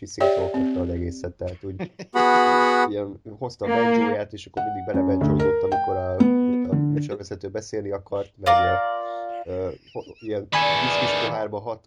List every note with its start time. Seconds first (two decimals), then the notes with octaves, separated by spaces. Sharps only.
0.20 G4 C#5 D5 E5 G5
0.54 C4
2.15 B3 F#4 G#4 F#5 B5
3.65 A#3
4.57 F#5
4.94 F#2
5.21 D2
5.40 A#4
5.72 G5
6.20 B3
6.72 D3
8.46 F4 A#4 D5
10.53 E2 D#3 A4 D5 G#5 B5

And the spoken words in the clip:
így szétrolkodta az egészet, tehát úgy ilyen, hozta a banjóját, és akkor mindig belebanjózott, amikor a, a műsorvezető beszélni akart, meg uh, ilyen viszkis pohárba hat,